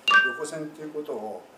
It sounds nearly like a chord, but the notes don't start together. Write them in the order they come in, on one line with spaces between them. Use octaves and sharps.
F7 D6 G6